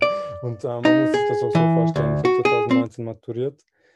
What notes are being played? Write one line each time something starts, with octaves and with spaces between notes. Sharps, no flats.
D5
D#4
G#4
E3
D2
F#4
G#4
C4